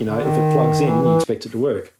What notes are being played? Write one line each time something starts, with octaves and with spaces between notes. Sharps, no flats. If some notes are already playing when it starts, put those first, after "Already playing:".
D3
D#3
D#3
E3
E3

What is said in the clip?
You know, if it plugs in, you expect it to work.